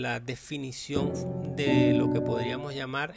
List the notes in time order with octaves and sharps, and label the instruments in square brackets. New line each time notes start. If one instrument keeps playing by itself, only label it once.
[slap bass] F2 C3 F#3
[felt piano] B2 D4